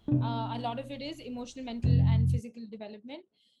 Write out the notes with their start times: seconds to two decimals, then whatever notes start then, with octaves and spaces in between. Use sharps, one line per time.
0.08 B2 D4
1.84 F2 C3